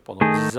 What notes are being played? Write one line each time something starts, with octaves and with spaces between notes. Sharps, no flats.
D#3 A3 D#4 G#4